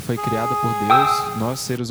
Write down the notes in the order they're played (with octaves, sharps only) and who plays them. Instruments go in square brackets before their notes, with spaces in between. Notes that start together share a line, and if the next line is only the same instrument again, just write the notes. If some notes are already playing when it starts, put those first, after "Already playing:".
[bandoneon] G#4
[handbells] G5 D#6 E6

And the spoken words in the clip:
foi criada por Deus. Nós seres